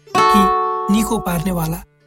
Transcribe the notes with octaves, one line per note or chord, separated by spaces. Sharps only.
F#4 A4